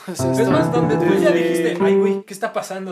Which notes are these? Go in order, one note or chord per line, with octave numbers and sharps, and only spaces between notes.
C3
D3
E3
E3
D3
E3
F3
G3
F3
G3